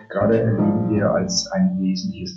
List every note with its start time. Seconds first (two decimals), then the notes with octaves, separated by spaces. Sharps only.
0.21 A1 D5
0.58 G#2 F3
0.96 A1